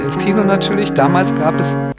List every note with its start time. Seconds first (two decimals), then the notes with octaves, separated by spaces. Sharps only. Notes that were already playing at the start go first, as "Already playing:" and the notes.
Already playing: D#3 C#4 G#4
0.16 F#3
0.44 D#3
0.72 C#4
0.99 C#3
1.26 A#3
1.54 C#3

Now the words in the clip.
Ins Kino natürlich. Damals gab es